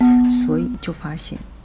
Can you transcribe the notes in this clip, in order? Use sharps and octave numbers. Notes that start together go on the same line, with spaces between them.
B3